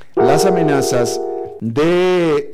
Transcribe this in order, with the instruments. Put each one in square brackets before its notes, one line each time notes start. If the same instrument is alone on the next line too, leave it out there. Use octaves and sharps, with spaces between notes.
[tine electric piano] F4 G4 G#4 A#4 E5 F#5